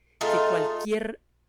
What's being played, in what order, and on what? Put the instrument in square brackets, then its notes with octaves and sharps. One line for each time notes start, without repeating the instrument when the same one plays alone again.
[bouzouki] A3 D#4 F4 G#4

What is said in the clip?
que cualquier